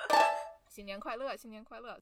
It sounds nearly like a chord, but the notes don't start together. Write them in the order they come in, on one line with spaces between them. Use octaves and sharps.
D5 A5 G#5 E5